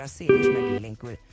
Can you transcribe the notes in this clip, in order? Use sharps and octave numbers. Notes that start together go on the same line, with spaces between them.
B3 G4